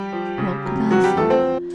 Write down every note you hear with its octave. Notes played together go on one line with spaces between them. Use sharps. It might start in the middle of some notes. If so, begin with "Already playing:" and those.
Already playing: G3 G4
F3
C#3
F#3
E2 F#3 F#4
G3 G4
E2 A3 A4
C4 C5